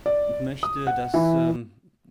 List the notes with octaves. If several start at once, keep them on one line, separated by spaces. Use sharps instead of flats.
D5
D#6
F#5
E3